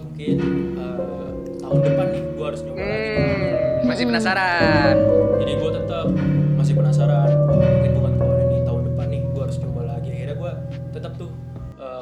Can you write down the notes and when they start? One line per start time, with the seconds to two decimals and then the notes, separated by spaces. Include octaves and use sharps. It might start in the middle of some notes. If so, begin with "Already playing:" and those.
Already playing: D#2 C#3
0.26 C#2 C#3 F#3
0.98 C5
1.71 D#2 C#3 F3 C#5
3.15 F1 F2 C#3 D5
3.52 D#5
4.60 A1 G#2 E3 D5
4.84 C#5
5.09 B4
5.20 B4
5.33 C5
6.04 G1 F#2 D#3 F#3 C5
6.77 C5
7.00 D5
7.25 D5
7.48 E1 E2 B2 F#3 C#5
8.21 C#5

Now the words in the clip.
mungkin eh, tahun depan nih gue harus nyoba lagi di Akmil. Hmm, masih penasaran. Jadi gue tetap masih penasaran wah mungkin bukan tahun ini tahun depan nih gue harus coba lagi. Akhirnya gue tetap tuh eh,